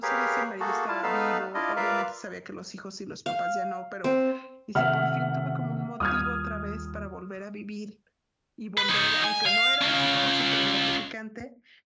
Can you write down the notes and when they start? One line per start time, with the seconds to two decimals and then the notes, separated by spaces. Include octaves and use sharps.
0.03 G4 G#4 A#4 B4 C#5 F5
0.60 A3 A#3 F#4 G#4 A4
0.88 E4 F4 A5
1.03 A3 B3 D#4 A4 B4 F5
1.55 D4 E4 F4 D#5
1.76 F4 A#4 B4 D5 E5 F5
3.26 F5
4.04 C4
4.75 C3 D#3 A3 E5 F#5 F6
6.00 D#2 G3 D#6 F6 G#6
8.78 B4
8.89 D#4 C#5
9.24 G#5
9.46 F5
9.82 C#4 F4